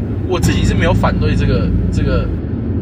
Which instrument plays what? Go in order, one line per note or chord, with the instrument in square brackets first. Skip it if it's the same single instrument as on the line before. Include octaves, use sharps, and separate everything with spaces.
[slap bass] A1 F2 A2 G3